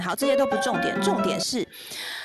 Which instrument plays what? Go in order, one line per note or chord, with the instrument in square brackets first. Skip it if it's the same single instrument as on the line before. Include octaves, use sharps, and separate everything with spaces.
[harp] C#5
G5
F4
G3
E5